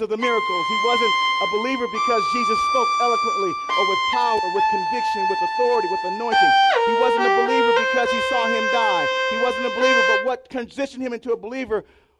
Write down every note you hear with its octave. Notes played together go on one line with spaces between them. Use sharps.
C6
D6
C6
A5
A5
G5
A#4
G4
A#4
C5
C5
C5